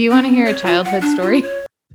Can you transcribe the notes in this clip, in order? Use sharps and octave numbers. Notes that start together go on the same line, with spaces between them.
C4
C#5
F4
F#5
D4
F4
C#5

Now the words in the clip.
you want to hear a childhood story?